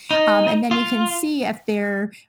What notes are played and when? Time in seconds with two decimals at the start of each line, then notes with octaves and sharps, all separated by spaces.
0.11 D#4
0.71 F4